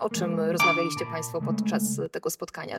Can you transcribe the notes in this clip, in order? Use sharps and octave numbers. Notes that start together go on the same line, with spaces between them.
E3 G#3 A#3
D3 D6
A#2 A5 B5
C#3 G#3 A3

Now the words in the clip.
O czym rozmawialiście Państwo podczas tego spotkania?